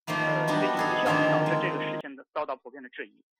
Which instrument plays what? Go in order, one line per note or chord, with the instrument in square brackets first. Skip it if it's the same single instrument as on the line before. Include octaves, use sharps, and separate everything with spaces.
[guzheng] D#3 F3 A3 A#3 B4
G3 B3 D4 F#4
D#4 G#4 A4
D3 D#3 F3 A#3 C4
G#3